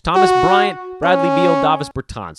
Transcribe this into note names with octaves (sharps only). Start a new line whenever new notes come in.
F#4
C#4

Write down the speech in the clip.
Thomas Bryant, Bradley Beal, Davis Bertans.